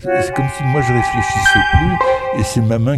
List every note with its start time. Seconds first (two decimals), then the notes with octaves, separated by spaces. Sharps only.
0.03 F4 F#4 C#5
0.32 G4 G#5 C6
1.46 G6
2.01 C5